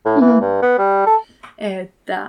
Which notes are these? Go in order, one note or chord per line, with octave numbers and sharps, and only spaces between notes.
A2
E3
G2
B3
G3
A4